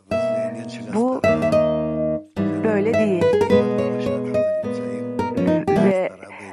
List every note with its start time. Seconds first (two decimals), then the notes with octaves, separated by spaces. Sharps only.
0.11 B2 A#3 E5
1.24 D#2 D#3 A#3 E5
1.42 E5
1.52 D#5
2.36 G#2 E3 G3
2.93 E5
3.21 B4
3.33 G#4
3.41 A#4
3.49 B2 G#3 B3 B4
3.78 C#5
4.06 C#5
4.34 D#5
4.63 A#2 G#3 B3
5.19 A#4
5.37 C#4
5.47 D#4
5.67 G4
5.76 B2 G3 A#3 E4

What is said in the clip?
bu böyle değil. Ve